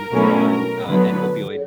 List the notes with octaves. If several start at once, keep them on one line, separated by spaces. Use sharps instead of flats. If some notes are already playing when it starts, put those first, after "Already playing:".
Already playing: A#4
B2 F#3 A3 C#4 E4
A#4
D3 F#3 B3 B4